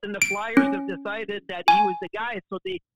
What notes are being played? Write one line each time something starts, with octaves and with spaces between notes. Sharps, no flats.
D7
C#4
G#5